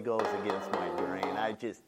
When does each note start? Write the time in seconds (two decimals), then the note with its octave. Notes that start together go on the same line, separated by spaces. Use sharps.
0.19 G3
0.25 G#3
0.50 G3
0.73 F3
0.98 C#3
1.23 C#3